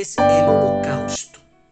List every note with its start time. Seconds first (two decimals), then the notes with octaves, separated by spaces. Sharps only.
0.18 G1 D5 G5
0.47 G2